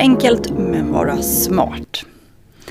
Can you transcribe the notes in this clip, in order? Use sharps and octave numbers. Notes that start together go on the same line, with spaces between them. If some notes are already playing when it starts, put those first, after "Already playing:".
Already playing: D#3
G#3 F4 C#5
C#2
C#3
A#3
D#2
C#3 F3
C#2
C#3 F3 A#3 F4
D#2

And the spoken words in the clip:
enkelt men vara smart.